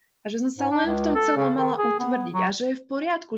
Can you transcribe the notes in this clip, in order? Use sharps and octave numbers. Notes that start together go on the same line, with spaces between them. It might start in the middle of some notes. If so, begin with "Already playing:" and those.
G#2
D4
C#2
A4
C#3
D#3
G#4
B3
F#3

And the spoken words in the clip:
a že som sa len v tom celom mala utvrdiť a že je v poriadku,